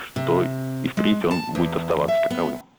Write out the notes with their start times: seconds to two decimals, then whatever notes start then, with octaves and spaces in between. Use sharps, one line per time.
0.16 C3
0.97 G#3
1.31 A5
1.55 E2
2.08 E5
2.30 B3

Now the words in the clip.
что и впредь он будет оставаться таковым.